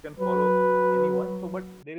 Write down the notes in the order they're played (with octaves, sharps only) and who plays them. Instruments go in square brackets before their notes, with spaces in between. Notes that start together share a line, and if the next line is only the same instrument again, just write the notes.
[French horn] F#3 [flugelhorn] B4